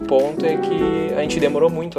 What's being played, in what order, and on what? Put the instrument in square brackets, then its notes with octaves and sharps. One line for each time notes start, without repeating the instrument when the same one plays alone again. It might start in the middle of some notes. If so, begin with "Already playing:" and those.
Already playing: [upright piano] C#2 E4
C#3 G3 B3 F#4
G4
F#4
G4
F#4
G2 F#4 A4
E3 B3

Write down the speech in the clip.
ponto é que a gente demorou muito,